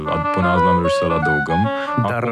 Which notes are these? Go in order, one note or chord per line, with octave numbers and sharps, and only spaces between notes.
D4
D4
F4
B4
C#5
D4
F#5
G#5
C#4
D4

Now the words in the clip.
până azi nu am reușit să-l adăugăm. Dar Acum...